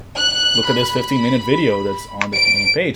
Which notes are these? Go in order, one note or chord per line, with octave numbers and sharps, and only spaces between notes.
F#6
B5
D7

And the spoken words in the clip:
look at this 15 minute video that's on the main page.